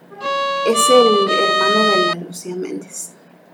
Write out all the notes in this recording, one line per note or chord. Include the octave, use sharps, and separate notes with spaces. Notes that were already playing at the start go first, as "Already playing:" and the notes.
C#5
D5
D#5